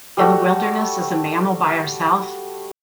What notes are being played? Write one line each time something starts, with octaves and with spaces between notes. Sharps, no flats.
G3 A3 F#4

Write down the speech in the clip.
in the wilderness as a mammal by ourselves,